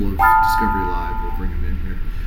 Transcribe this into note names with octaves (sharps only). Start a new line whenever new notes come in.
G5 A5 B5 D#6 F6 A6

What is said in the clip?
of Discovery Live, we'll bring them in here.